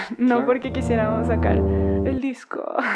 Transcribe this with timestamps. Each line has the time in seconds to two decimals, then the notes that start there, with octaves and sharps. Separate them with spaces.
0.64 E2 A#2
1.45 G2